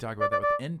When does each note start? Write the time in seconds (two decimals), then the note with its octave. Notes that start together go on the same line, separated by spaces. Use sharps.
0.21 D5
0.32 D5
0.42 D5